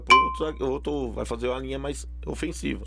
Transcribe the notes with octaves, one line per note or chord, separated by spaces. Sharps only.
C6 D7